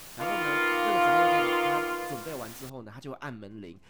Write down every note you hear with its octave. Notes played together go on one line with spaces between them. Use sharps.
D#3 A#3 B3 F4